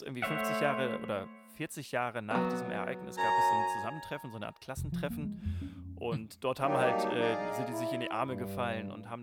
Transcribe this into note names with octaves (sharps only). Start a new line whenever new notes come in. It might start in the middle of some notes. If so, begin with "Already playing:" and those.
A3 C5 C#5 E5 F#5
F#3 B3
F#2 C#5 G#5 A#5
F1
F3
A#3
G#3
F2
C#4
F#3 G3 A#3 D4 D#4 G4
G#4 D5 D#5 F5 A#5
E4
G2